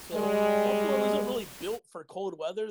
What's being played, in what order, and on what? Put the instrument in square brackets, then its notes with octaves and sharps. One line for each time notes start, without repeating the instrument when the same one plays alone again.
[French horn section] G3 G#3